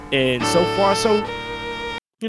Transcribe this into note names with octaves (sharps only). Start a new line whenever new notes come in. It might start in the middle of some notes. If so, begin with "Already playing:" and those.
Already playing: G1 D3
A2 F#3 A3 D4 A4
A#4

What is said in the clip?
and so far, so, you